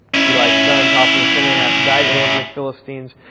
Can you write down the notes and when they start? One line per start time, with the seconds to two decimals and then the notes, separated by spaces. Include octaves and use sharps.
0.14 C#4 E4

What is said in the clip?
Eli's sons, Hophni and Phinehas, died at the hands of the Philistines.